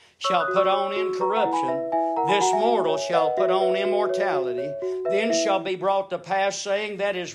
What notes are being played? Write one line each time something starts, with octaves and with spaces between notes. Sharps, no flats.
C#5 C#6 E6
D#6 F#6
F#4
C#6 E6
C#5
F#4
B4 A#5 C#6
F#5 A#5
E4
G#5 B5
B4 E5
E4 E5 G#5
A#4 F#5 A#5
G#5 B5
F#4 F#5 A#5
E5 G#5
F#4
C#5
B4 D#5 F#5
F#4 E5
B4 E5
F#4
C#5
F#4
C#5
F#4
B4 E5
E4 E5